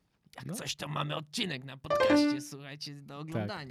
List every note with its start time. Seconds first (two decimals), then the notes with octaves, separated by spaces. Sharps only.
1.90 D5
2.00 C5
2.10 D4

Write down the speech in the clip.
Jak No. coś, to mamy odcinek na podcaście, słuchajcie, do Tak, oglądania.